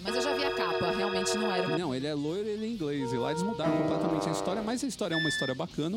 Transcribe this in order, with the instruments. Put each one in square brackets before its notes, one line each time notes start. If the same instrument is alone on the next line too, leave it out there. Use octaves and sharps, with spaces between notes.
[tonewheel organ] F#4 A#4 E5 D#6 G#6
[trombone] A#4
[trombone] G2 [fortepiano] D#3 D#4 E4
[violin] A6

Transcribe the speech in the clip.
Mas eu já vi a capa, realmente não era o Não, ele é loiro e ele é inglês. E lá eles mudaram completamente a história, mas a história é uma história bacana.